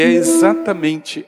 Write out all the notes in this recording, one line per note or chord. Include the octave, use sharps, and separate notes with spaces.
B3
C5
E4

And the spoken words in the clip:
é exatamente